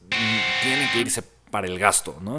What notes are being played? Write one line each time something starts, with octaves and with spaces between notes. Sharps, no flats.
C4 F#4